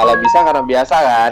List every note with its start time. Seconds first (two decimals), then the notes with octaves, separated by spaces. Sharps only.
0.03 C#6
0.14 G#6
0.25 A#5
0.36 A#5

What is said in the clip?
ala bisa karena biasa kan.